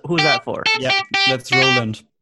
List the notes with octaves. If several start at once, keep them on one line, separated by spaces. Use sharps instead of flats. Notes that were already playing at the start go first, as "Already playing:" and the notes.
G4
A4
G4
G4
F#4
G4